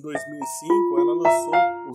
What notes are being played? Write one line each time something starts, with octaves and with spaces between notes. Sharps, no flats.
E5
A#5
F4
F4
E5 A#5
F5 A#5